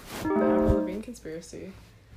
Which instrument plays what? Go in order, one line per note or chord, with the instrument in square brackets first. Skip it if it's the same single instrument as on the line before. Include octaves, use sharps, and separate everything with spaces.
[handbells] D#4
G4
A3
C5
D#4